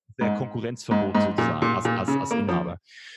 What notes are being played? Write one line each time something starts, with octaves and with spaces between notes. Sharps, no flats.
G#2
G#2
G#2
A#2
A#2
A#2
C#3
A#3
F3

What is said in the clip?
Der Konkurrenzverbot sozusagen als, als, als Inhaber.